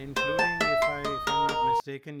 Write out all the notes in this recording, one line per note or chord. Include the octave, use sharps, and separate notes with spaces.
C5
A5
E5
C6
D#5
A#4
A#4